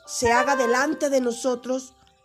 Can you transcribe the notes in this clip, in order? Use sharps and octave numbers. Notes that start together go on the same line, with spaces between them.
A#5
D5
C5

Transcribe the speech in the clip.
se haga delante de nosotros